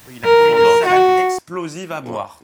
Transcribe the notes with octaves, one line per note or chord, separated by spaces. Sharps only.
A#4
A#4
F#4